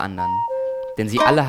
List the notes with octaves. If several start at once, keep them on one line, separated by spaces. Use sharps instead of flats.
A#5
C5
D#4 B5 C6 D6